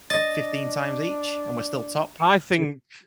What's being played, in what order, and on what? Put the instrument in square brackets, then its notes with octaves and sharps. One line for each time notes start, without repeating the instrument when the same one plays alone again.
[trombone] D4 [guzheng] D#5 [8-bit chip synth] A6